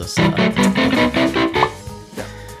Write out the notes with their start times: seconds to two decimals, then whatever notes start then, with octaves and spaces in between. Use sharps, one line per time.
0.18 E3 G3
0.38 F#3 A3
0.58 G3 B3
0.77 A3 C4
0.93 C4
0.97 B3 D#4
1.16 C4 E4
1.36 E4 G4
1.55 F#4 A4